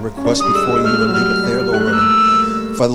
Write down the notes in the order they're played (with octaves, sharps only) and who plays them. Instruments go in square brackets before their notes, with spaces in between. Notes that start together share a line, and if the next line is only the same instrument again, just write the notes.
[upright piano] C#4
D4
[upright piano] G3 [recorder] D#6
[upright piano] G#3 [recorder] E6
[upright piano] G3
G#3
[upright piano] A3 [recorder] F6
[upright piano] G#3
F#3
[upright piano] G3 [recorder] F6
[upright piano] G3
[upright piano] A3 [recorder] F#6
[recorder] F#6
[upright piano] A#3
[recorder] E6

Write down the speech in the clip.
request before you and leave it there, Lord. And Father,